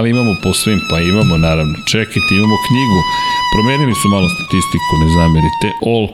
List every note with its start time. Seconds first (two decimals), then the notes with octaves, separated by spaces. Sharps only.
0.13 D#6
0.43 E6
2.17 D#6
2.47 B5
2.76 B5
3.92 C#6
4.21 D#6
4.51 C#6
4.80 B5
5.09 B5
5.38 A#5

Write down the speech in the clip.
li imamo po svim? Pa imamo, naravno. Čekajte, imamo knjigu. Promenili su malo statistiku, ne zamerite. All